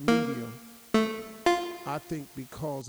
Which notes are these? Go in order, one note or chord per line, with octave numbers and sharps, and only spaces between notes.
A#3
A3
F4